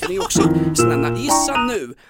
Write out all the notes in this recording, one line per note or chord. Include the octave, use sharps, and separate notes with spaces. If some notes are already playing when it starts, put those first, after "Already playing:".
F2 D#3 E3
A#2 A#4 E6 E7
D4 E4 G5 A#5 C#6
A#5 D#6 F#6 D#7 F7